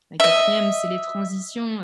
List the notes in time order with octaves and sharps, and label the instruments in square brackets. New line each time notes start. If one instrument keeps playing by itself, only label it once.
[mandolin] D#5 E5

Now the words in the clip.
La quatrième, c'est les transitions.